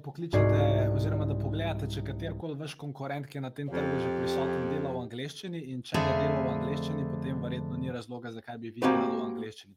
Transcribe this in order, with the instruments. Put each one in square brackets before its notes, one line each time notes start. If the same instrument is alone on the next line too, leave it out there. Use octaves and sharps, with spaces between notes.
[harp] C2 G#2 F#4 D5 G#6 C7
[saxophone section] F2 [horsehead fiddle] G4
[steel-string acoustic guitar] F2 D3 A3 G#4 E5 F5
[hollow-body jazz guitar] A#3 C4 F#4 G4 B4